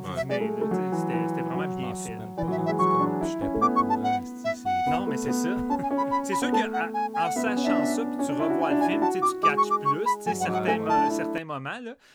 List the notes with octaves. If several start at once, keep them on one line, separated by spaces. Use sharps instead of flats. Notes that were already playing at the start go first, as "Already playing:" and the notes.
Already playing: F#3
E5
G#3 D5
A3
A3
F#3
E3
E3
F#3
E3 D5
F#3
E5
E3
E5
G#3
F#3 C#6
D4
E4
C#4
A3
B3 D6
C#6
A5
F#5
E5
F#5
B3
A3
B3
C#4 A5
G#5
C#4
B5
B5
B5
B3
A3 A5
F#5
G#5
G#5
F#5
B3 E5
B3
C#4
D4 E5
D4
C#4
D4
E4
F#4
E4 G#5
D4
D4 G#5
E4
F#4 A5
F#4 D6
G#3 D6
C#6
D6
C#6
B5
F#3 G#5
F#5
F#3
F#5
A3 G#5
E4 A5
D4
E4